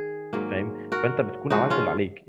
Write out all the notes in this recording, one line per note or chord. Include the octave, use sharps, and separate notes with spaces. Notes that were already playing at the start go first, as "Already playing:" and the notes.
Already playing: D#3 G#4
G#2 F#3 A#3
F#4 A#4
C#3 F3 G#3 D#4 F#4
C#4 F4